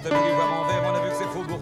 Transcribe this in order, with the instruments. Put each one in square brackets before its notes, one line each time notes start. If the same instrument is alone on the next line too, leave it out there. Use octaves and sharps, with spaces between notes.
[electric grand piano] D4 B5